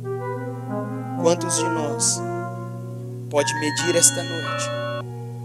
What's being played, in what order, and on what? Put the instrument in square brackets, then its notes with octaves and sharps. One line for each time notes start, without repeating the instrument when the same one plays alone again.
[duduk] G4
B4
C4
G#3
C4
F3
E4
A#4
A#3
A#3
F4
[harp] A#5 G#6 A6
[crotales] A#6
[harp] C#4 [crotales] F#6 F7
[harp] D5 C#6 E6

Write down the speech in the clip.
Quantos de nós pode medir esta noite